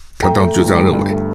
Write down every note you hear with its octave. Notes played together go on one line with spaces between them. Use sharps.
A3 G5 A#5
A3
G1
G2
G2
A3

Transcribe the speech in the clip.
他当就这样认为。